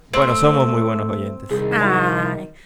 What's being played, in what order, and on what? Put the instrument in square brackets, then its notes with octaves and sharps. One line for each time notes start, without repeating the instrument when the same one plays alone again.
[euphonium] A3 [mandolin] C4 [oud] C5
[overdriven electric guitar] C2 [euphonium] D#3 [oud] G#4